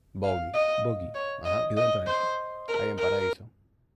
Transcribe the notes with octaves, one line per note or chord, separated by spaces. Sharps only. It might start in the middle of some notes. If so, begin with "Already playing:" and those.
F5
D#5
C#5
D#5
D#5
C5
A#4
A#4